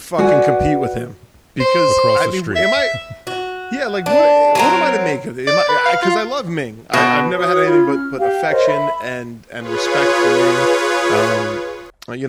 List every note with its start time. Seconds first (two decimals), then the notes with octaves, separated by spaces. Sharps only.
0.18 F#4 B4 D5 F#5 G#5
1.60 C5
2.56 E5
3.27 F#4
4.06 D4
4.55 F#3 C4 A#4
5.47 D5
5.69 B4
5.86 F5
6.02 F4
6.93 B2
7.37 F#4 C#5 D#6
7.66 F4 B5 G#6
7.86 C#4 F6
8.18 G4 F5
8.50 A#4 C5 C#5 D#5
8.65 E5 B5
9.57 F4 G#4 B4 C#5